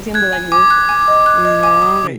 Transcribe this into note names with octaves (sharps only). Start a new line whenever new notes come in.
F#6 G#6
G#5
G#5 D6
F#6
G#5
D#5
F#6
D#5
G#5 D6
D#6